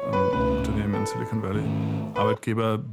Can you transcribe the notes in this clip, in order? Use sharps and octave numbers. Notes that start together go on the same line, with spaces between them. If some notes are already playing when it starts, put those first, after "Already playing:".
Already playing: C#5
B4
C#2 B2 A3 C#4 B4
A4
G#2 D#3 A3 C#4
B4